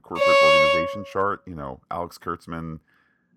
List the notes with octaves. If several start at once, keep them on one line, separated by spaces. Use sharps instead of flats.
C#5